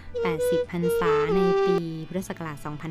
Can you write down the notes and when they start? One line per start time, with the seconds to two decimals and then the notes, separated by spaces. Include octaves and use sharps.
0.14 B4
0.18 A#4
0.37 B4
0.82 A#4
1.04 A4
1.27 A4
1.32 G4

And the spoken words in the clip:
80 พรรษาในปีพุทธศักราช